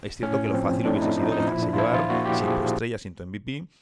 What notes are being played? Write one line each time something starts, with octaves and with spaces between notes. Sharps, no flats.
A2 C#4
F3 C4
A2 D4
E4
D#4
F3 D#4
D#4
A#2 E4
D4
F4
F3 E4
F4
A#2 F#4
G4
F3 G#4